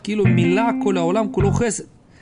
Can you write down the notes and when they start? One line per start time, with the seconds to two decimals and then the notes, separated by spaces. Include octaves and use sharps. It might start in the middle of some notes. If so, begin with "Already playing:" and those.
0.24 B2 A3 A#3
0.44 C4
1.40 F#1